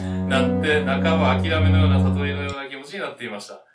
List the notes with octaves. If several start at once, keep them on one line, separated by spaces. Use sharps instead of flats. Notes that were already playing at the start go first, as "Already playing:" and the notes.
Already playing: F#2
B3
F#2
F#2